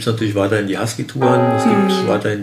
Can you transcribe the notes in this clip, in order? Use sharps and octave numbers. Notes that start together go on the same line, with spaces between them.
G#2
C4 F#4 G#4 A#4 C#5 D#5 G5 A5